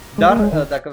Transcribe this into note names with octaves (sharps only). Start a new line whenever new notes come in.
G#3
A#3
G#3
D#3